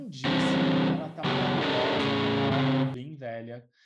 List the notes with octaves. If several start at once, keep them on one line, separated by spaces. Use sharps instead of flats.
D3 E3 G3 C4 C#4
C#3 F#3 B3 G4
C#4 D4 G4 A4 A#4 D#5
A2 C#4 E4 G#4
C#3 C4